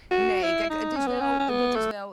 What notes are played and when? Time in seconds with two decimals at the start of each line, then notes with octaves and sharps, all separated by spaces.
0.11 F#4
0.43 E4
0.70 D#4
0.96 C#4
1.08 B3
1.21 C#4
1.39 C#4
1.49 B3
1.76 A3